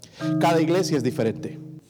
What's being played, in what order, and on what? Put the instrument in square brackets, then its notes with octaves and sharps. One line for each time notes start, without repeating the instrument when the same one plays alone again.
[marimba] C#3 E3 D#4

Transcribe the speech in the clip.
Cada iglesia es diferente.